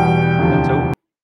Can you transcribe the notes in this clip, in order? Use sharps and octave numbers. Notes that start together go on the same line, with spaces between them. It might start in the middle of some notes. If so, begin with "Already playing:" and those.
Already playing: E2 B2 G3 G5
E1 D2 C3 F3